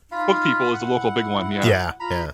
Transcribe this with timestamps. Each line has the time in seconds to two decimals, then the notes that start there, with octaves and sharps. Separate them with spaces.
0.12 D#4 F4 F5 B5
0.73 E4 F#5
2.00 F4 A#5 B5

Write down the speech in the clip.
BookPeople is the local big one. Yeah. Yeah, yeah.